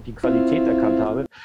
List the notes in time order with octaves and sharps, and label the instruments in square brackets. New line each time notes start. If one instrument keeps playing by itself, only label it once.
[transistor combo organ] C4 E4 F4